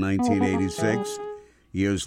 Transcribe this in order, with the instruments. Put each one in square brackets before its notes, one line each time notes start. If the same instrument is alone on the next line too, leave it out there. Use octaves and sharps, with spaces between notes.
[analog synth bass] B3
[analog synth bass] A#3 [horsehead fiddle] G#4
[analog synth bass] B3
A#3
[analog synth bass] E3 [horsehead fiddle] G#4
[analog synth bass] G3